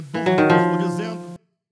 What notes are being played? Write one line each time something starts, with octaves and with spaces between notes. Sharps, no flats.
E3
F#3
D#3
F3